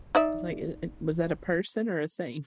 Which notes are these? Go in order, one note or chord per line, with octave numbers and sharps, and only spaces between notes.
D#4 D5 E5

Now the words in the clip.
It's like, was that a person or a thing?